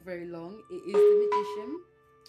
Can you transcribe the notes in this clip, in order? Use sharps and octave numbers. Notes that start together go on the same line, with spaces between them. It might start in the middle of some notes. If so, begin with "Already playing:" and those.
G#4
B5